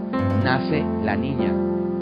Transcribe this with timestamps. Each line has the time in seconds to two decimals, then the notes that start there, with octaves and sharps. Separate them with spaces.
0.19 G2
0.30 G2
0.41 C3